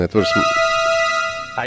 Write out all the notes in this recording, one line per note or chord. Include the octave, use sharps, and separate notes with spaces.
E5 D#6 F6 B6